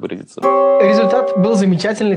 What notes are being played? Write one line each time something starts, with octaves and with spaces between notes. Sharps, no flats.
C4 G4 C5 C#5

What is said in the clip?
выразиться. Результат был замечательный